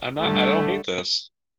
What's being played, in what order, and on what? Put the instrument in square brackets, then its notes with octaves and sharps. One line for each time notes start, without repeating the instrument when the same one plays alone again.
[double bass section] D3 G3 [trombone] A3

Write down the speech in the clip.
I'm not. I don't hate this.